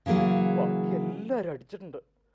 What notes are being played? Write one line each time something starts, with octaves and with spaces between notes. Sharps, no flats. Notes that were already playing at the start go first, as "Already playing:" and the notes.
C#3 E3 F#3 A#3 G#4